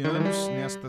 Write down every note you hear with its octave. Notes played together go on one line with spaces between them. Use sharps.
D#3
E4
D#3
E3
G3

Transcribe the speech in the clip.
anos nesta